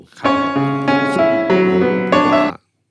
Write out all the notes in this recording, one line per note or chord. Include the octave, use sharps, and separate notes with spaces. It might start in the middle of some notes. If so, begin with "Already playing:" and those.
C#4 C#5
C#3
C#4
E4
F#3
B3
D4 C#5
E5